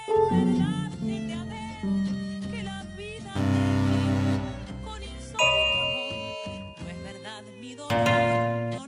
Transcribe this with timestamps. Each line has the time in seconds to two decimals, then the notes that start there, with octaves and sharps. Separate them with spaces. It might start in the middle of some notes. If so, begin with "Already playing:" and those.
0.08 G#4 A4 A5
0.31 F#2 F3 F#3 B3
0.61 D3
1.02 A3
1.83 G3
3.35 G2 C3
5.39 C#5 D#5 B5 D#7 F7
7.90 A#2
8.06 F4